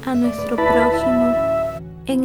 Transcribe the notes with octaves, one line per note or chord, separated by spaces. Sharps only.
D5
E4 B4 A5 B5
E5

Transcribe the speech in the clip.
a nuestro prójimo, en